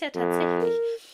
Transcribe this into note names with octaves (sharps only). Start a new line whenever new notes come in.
F2
A#4